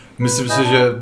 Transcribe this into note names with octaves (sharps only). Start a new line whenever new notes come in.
B4
C#3 E4 D#5 G#5 D#6 G6
D4